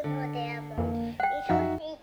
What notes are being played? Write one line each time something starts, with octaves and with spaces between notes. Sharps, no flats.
D3
F2 E3 A#3
F#5 G5 F#6
F#2 F3 D#4 F#4 E5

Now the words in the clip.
no te amo, y yo sí